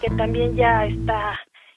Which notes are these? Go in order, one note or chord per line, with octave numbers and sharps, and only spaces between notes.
A#1 A2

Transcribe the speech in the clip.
que también ya está